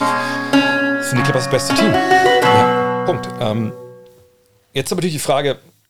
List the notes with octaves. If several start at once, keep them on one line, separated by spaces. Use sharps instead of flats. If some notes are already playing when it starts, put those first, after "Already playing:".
Already playing: B2 G#3 C#4
C#4
C#3 F#3
C#4
E4
F#4
F#4
B4
B2 F#3 B4